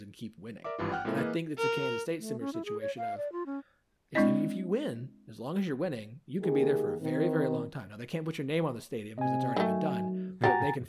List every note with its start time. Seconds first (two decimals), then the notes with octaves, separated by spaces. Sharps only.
0.64 A#4 D5 E5 D6
0.79 G#1 G2 E3 F4
0.92 F#5 G5 F6 F#6
1.05 A#2 G#3 C4 E4 A4 A#4
1.16 E3 A#3 G#4 B4 D#5
1.59 A#4
2.19 A3
2.40 C#4
2.53 E4
2.65 G#4
2.81 C#5
2.97 F5
3.17 D5
3.32 F4
3.46 C#4
4.15 G#3 C4 D4 E4 D#5
6.42 D#3 A#3 G4 G#4
7.00 D#3 C4
9.18 C3 D#5 G#5
9.56 D#3 F#3 A3
10.44 F#4 G4 G#5 A#5 A6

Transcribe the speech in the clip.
and keep winning. And I think it's a Kansas State similar situation of is if you win, as long as you're winning, you can be there for a very, very long time. Now they can't put your name on the stadium because it's already been done, but they can